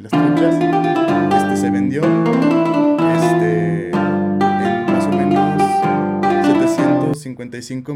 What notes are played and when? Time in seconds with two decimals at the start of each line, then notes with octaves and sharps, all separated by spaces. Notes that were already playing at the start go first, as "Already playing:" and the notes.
0.13 E2 D3 F3 F4
0.37 E4
0.61 F4
0.73 G4
0.84 F4
0.96 E4
1.08 G2 D3 F3 F4
1.31 G4
2.03 A2 E3
2.26 A#3
2.33 C4
2.42 D4
2.51 E4
2.65 E4
2.74 D4
2.98 E2 E3 E4
3.14 E4
3.22 F4
3.93 G2 D3 F3
4.41 G4
4.65 F4
4.88 G2 F3 E4
5.12 F4
5.31 F4
5.36 G4
5.60 G4
5.82 G2 D3 F3
6.23 G4
6.30 F4
6.44 D4
6.55 E4
6.78 F2 C3 F3 D4